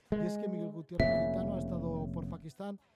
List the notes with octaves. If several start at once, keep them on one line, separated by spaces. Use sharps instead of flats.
G#3
F1 A#2 C#3 E5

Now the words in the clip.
Y es que Miguel Gutiérrez Garitano ha estado por Pakistán